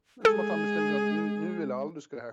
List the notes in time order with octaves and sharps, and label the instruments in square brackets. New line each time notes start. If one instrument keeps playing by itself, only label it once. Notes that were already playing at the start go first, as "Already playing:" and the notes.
[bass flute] G#3 [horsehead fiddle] G#4 [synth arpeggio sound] A4